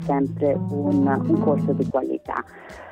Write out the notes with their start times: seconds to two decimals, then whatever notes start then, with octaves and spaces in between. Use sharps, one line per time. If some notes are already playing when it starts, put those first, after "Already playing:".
Already playing: E3
0.23 A2
0.54 A2 F#3
0.86 A2 F#3
1.02 G#3
1.19 E3 B3
1.26 A3
1.34 G#3
1.41 A3
1.51 E3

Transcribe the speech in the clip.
sempre un, un corso di qualità.